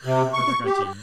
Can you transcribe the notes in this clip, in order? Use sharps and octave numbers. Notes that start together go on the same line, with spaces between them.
C3
C#6
G4